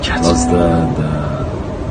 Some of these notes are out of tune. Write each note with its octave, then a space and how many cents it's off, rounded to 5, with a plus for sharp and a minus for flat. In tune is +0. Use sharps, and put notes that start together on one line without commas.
B3 +10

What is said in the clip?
کرد. Because the, the,